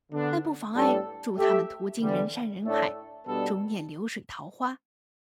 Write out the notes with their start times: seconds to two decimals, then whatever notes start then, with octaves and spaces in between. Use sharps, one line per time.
0.11 D3 B3 D4
0.74 A2 G3 B3 D4 A4
1.37 A3 G4 E5
2.00 E2 D3 G3
2.63 A2 A3 D4 A4
3.26 B2 G3 B3 D4 A4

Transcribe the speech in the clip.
但不妨碍祝他们途经人山人海，终念流水桃花。